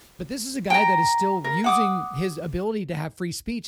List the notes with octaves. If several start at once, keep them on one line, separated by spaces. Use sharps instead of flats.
G5 A#5
A#4
F#5 D6 D#6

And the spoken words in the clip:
But this is a guy that is still using his ability to have free speech.